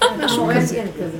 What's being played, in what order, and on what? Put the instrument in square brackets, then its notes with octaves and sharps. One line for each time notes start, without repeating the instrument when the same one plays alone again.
[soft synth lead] C#3
A#2
E3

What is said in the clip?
משהו כזה. רנטגן כזה.